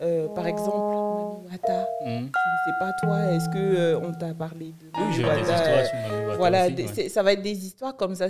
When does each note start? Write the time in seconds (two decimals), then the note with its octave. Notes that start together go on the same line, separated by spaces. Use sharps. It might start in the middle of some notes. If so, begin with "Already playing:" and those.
0.23 G#3
1.63 A#4 E5 F5
2.34 F#5 F6
3.03 E3
4.94 D4 G#5 A#5
5.23 G#1 F3 C#5
5.39 F4
5.66 E5 A#6
6.10 G#4 D#5